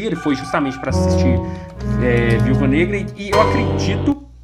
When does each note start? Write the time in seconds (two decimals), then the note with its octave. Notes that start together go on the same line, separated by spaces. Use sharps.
0.15 F#5 G5 D6
0.90 F2 E3 F#3
1.76 B1 G#3
3.33 F#1 G2 A#4 B4 C6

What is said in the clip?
Ele foi justamente para assistir é, Viúva Negra. E, e eu acredito,